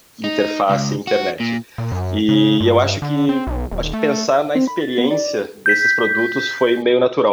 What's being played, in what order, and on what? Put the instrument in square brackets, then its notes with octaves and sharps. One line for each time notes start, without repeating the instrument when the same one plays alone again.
[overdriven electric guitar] D#4
C#2
F#4
A#2
[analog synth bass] A#2
F#2
C#3
G2
D3
C4
B1
D#1
A3
[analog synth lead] C4
B5
A6
B3
D5
D5
[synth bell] G6 B6